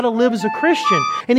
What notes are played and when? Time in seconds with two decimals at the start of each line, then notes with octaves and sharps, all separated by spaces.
0.16 F5
0.40 A5
0.85 D6 D#6